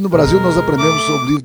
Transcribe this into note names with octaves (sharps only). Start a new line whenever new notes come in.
E2 B2 G#3 A#4
A3 D6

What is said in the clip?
no Brasil, nós aprendemos sobre o livro